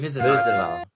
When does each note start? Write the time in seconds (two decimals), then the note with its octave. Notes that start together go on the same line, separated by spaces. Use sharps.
0.21 F4 F5